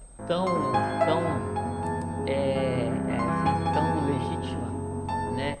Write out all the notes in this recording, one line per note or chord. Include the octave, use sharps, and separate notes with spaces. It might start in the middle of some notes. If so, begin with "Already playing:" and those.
G#1
F#3
C6
G#2
G#1 G#5
G#1
E5
F#3
F#1
C#3
G#5
E2
E3 A5
F#1
C#3
C2
E3
C3
C2
C2
C6
E3
F#1 G#5
C3 G#5
A5
E2
F#3
F#1
C3
F#1
C#3
E2
F#1 A5
F#1